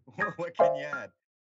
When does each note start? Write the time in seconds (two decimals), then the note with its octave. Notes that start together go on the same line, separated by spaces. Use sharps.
0.20 D#6 G#6 A#6
0.59 C5 D5 E5 F5 G#5 C6
0.93 F6